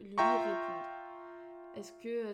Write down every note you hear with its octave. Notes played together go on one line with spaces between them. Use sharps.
F4 E5 G5 A#5 C#6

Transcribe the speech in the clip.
lui réponde? Est-ce que